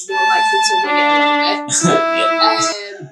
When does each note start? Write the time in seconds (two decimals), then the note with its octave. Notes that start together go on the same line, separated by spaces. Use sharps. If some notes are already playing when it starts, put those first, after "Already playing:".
0.11 A5
0.86 D4
1.82 E4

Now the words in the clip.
are more likely to wing it a little bit. yeah. Um,